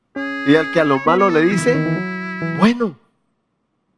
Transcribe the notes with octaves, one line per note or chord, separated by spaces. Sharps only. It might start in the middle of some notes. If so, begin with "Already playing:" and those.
C#4 G#4
C#5
B3 B4
C#5
A4
G#4
E3 E4
D#3
D#3
E3
F#3
E3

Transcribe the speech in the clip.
Y al que a lo malo le dice bueno.